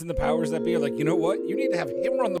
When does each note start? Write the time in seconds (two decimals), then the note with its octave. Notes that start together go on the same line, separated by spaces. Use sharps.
0.09 C5
0.20 A#3 A#4
0.39 G#4
0.58 F4 A#4
0.97 E4 G#4
1.16 A#4
1.35 C4 A#4
1.54 C5
1.74 F4 C#5
1.93 C5
2.12 C4 C#5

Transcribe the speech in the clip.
and the powers that be are like, you know what? You need to have him run the